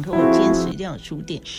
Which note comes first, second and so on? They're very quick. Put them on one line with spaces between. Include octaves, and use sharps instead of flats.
E4 F3 C4 F#4 G#4